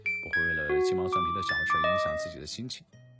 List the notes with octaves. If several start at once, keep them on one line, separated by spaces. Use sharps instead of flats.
D7
G#6
F#4
D6
A6
D6
D#5